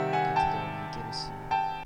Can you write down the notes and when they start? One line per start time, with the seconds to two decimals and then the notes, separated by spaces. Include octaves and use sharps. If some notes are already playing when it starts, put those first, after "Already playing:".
Already playing: C3 D#3 G3 C4 E5 F#5
0.13 F#5 G#5
0.36 G5 A5
1.51 G5 A5